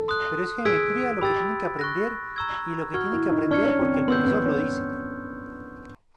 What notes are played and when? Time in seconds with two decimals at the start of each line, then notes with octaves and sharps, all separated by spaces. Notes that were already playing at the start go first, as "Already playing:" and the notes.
Already playing: A4
0.08 C6 D#6 F#6
0.65 G#4 E6 G#6 B6 D7
1.21 G4 B5 E6 A6
1.79 C#6 F#6 A#6
2.36 A#5 C#6 E6 G#6
2.94 F#4 C#6 F6 G#6
3.13 E4
3.31 D#4
3.51 D4 C#6 F6 G#6 C#7
3.65 C#4
3.79 C4
3.94 C4
4.08 B3 C6 E6 G6
4.27 B3
4.46 C#4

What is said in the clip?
pero es geometría lo que tienen que aprender y lo que tienen que aprender porque el profesor lo dice.